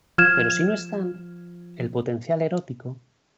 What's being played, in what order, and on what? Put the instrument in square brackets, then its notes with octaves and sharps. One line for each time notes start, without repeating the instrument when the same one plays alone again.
[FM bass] F3 [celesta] F6 G#6 E7